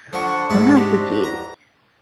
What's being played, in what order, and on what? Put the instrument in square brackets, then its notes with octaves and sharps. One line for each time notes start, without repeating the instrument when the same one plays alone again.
[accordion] D3 D4 A4 [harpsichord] F3 C#6 [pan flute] F#5
[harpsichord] G#2 C3 A5 [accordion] B5
[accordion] C4 D4 F#4 [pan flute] G4
[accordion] F2 E3 [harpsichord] A#5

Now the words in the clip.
能让自己